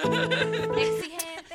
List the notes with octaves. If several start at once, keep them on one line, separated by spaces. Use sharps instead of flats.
E3 A3 E4 B4
B4
A4
A4
B4
A4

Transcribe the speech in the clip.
Exigente.